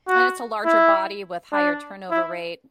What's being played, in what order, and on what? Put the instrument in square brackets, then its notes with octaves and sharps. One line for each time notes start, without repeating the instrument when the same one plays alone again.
[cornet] F#4
E4
D4
E4